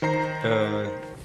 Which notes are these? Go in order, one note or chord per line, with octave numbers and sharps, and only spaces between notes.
D#3 C5 A#5 C7